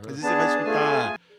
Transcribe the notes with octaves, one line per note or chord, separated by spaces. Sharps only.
B3 D4 G#4 A5
A3 F4 G#4 G#5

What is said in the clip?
Às vezes você vai escutar